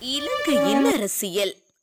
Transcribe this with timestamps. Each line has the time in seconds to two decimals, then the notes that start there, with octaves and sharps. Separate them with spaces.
0.12 D5
0.53 C#4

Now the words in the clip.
இலங்கையின் அரசியல்.